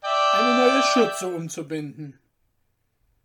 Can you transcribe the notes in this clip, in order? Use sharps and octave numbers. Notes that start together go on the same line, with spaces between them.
D5 E5 G5